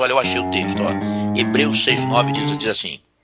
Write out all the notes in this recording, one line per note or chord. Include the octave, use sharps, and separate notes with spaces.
F#2
G2
G#2
G2
G#2
A2
C#3
C3
C#3
D3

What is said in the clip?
Olha, eu achei o texto, ó. Hebreus 6,9 diz, diz assim: